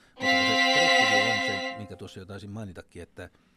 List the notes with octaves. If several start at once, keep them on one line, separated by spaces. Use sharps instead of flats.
C4 F5 B6